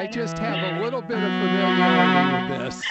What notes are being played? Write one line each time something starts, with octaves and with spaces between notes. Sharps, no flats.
E3
F#3 B3